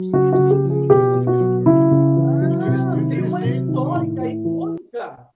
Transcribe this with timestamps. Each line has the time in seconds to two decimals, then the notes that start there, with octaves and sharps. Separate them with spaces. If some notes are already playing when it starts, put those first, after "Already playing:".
Already playing: F#3
0.13 C#3 F#4
0.33 F#4
0.38 C#3
0.50 G4
0.64 F3
0.70 G#4
0.90 B2 G4
1.15 B2
1.27 F#4
1.40 F#3
1.66 C#3 E4
1.91 C#3
2.17 E3
2.41 F#3
2.67 C3
2.93 D#3
3.18 F#3
3.44 C3
3.68 D#3
3.94 A2
4.20 A2
4.45 E3